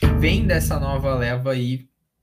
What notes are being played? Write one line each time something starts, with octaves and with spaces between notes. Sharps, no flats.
G#1 D#2 D3